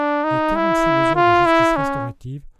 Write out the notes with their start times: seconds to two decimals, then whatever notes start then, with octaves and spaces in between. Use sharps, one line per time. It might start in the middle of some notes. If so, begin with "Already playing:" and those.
Already playing: D4
0.24 D#4
0.56 E4
1.15 F4
1.46 E4
1.76 C#4